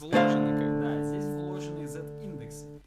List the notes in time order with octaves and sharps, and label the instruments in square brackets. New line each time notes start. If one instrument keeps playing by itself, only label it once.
[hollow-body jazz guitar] D3 A3 C5 F5